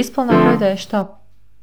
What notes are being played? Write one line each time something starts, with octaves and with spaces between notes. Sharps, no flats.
D3 F3 A3 C4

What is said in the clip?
ispalo na kraju da je šta